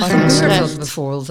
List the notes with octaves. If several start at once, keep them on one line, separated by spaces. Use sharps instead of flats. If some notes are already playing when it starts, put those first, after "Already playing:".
B2 D#3 G3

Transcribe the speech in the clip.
gewoon heel slecht. gebeurt dat bijvoorbeeld